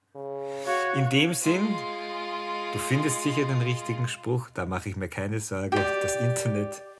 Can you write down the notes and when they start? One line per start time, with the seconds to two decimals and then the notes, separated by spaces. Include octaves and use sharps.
0.15 C#3
0.66 F#4 C#5 F5
1.41 G#3 F4
5.72 G4 D5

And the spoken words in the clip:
In dem Sinn, du findest sicher den richtigen Spruch, da mache ich mir keine Sorge, das Internet